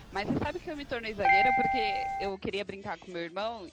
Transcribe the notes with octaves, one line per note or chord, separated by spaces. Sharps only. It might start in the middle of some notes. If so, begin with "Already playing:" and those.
G5 C7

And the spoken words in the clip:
Mas você sabe que eu me tornei zagueira porque eu queria brincar com meu irmão